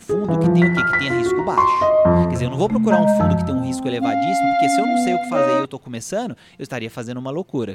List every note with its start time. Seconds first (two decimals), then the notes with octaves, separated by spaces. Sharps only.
0.09 G#4
0.28 E3
0.44 F3
0.62 B6
0.77 F6
0.93 B6
1.10 F4
1.26 F#4
1.39 A#5
1.58 C6
1.81 D#5
2.05 F2
2.36 C3
2.70 A3
2.90 G#3 D#5 A#5 G6
3.20 F#2 F3 A5 E6
3.49 C4
4.01 C#4 F5
4.80 B3
5.33 D#4 C#5